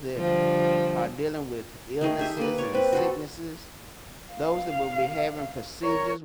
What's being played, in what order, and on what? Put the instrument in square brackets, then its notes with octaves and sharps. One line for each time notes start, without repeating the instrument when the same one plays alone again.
[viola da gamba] D3 F3 G3
[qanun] D#3 A3 G#4
G4 G#4 E5
A#3 B4
C#5 D5
C4 B4
F#4 G#4 A4
[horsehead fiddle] F5
A#4 C#5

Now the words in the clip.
that are dealing with illnesses and sicknesses, those that will be having procedures.